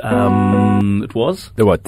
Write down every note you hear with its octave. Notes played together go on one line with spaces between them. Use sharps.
B3 F#4
B3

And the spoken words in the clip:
Um, it was the what?